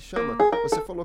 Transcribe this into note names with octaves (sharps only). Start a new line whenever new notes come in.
A#3
G#4
A#4
A4